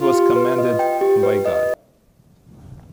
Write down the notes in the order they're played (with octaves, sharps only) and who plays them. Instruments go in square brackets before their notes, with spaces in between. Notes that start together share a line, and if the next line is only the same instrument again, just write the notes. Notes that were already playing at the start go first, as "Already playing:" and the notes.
Already playing: [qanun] F4
[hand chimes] G4
B4
D#5
G5
G4
B4
D#5